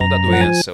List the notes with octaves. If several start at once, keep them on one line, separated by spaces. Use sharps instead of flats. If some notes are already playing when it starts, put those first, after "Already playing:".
F#2 A#5
F3 F#5
G#5